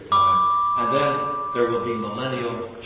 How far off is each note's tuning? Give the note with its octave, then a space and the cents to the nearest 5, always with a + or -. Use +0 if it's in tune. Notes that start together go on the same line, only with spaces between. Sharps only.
B5 +0 D6 +0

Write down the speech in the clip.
of time. And then there will be millennial